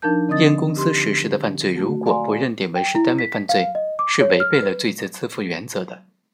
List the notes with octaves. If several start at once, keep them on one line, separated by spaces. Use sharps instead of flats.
F3 D4 D#4 A#4 A5 G6
D3 C4 D#5 D#6 A6
G4 C6
A3 F#4
D5 F5 G#5 A#5 C6
G5
E4
B6
F5
D#5
D6
C#5
F6
B4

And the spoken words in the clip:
一人公司实施的犯罪如果不认定为是单位犯罪，是违背了罪责自负原则的。